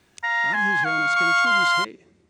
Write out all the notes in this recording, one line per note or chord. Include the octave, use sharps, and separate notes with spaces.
F5 A#5
G#5 C6
F5 C#6
C#6
C6